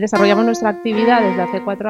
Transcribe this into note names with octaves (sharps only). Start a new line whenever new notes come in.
F4
B3 A#4 C5